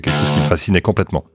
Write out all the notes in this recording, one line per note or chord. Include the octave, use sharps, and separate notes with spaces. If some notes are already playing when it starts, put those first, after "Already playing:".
D2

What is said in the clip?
quelque chose qui me fascinait complètement.